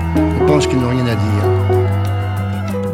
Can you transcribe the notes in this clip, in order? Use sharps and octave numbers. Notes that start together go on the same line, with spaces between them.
D#4
F#4
F#4
F#4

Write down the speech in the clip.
On pense qu'ils n'ont rien à dire.